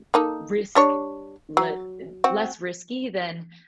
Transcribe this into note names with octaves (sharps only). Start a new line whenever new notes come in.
A#3 D#4 A4
G3 D4 C#5
F#3
C4 F#4